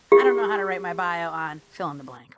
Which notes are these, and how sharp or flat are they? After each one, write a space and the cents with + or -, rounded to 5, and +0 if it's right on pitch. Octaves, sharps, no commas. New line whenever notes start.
G4 +35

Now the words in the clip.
I don't know how to write my bio on fill in the blank,